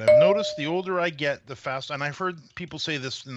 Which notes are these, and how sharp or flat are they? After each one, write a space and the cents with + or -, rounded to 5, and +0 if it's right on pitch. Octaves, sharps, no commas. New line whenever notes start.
D#5 -45